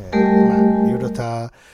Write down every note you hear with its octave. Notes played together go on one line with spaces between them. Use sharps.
G3 A3 G4 A#4 D#5 G#5